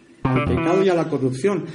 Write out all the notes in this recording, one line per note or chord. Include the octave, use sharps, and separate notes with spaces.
C3
D3
F2
E3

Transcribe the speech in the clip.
al pecado y a la corrupción.